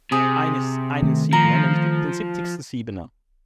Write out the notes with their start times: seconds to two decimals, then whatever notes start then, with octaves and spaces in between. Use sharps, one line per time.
0.12 C3 G#4
1.02 D#3 A3
1.33 F3 A#5